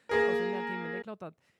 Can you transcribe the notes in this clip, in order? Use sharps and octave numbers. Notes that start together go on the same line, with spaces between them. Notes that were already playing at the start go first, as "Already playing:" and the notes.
A#3 G#4 A#4